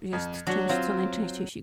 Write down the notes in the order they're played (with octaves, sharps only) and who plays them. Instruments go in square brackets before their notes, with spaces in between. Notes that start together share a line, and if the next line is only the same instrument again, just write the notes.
[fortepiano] F2
[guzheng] F#3 [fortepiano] D4 F#4
[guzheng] F#3 [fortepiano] C4 F4